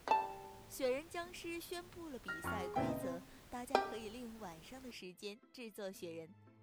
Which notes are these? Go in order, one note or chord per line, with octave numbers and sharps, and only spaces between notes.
G3 A5
F6 A#6
F2 C#6 F6
G#4
E2 A#2 C#3 C4 E5 G5
D#5
C4
G4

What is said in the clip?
雪人僵尸宣布了比赛规则：大家可以利用晚上的时间制作雪人，